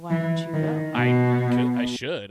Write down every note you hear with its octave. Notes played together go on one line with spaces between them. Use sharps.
E3
D#3
B2